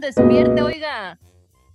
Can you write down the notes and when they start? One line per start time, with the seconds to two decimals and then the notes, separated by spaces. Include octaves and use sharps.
0.17 C#2 B2 A#3 B4 D#5